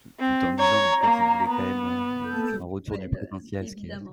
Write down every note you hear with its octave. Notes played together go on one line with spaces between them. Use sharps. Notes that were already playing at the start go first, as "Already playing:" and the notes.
C4
C#5 A#5
A#3
B3
A4 G6